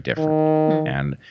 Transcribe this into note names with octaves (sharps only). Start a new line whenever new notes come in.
D#3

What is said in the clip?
different. Mm. And